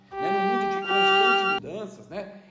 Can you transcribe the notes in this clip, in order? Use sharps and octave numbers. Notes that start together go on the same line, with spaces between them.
G4
G4 F6